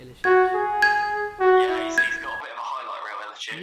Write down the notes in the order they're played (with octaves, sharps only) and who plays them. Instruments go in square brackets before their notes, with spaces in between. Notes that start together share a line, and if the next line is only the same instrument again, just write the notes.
[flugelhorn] F#4 [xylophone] G#6
[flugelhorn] G#4
[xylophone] G#6
[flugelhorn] F#4
E4
[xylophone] G#6